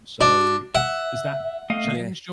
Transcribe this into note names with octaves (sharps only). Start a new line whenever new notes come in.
D4 F#4
E5 F#5
A3 D#5 F5